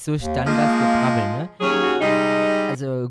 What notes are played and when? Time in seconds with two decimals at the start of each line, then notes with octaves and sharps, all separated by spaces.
0.20 D#2
0.47 F3 G#3 A#3
1.60 D#2 F#3 C#4 G#4
1.82 F#4
2.00 C3 G3 G#3 D#4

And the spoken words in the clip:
so Standardgebrabbel, ne? Also